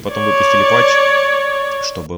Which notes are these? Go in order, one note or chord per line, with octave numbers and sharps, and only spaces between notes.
C#5 D5